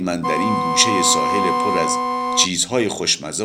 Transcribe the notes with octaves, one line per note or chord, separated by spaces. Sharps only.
B3 C6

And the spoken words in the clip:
من در این گوشه ساحل پر از چیزهای خوشمزه